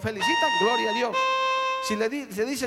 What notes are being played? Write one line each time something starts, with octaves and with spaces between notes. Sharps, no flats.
A#5
C5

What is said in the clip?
felicitan, gloria a Dios. Si le, dice